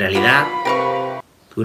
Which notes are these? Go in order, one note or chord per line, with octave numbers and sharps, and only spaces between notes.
F#3 A#3 B3 F4 B5
C3 G4 A#4 B4 F5 C#6